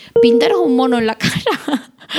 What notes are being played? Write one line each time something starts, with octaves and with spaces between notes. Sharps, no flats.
A#4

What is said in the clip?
pintaros un mono en la cara,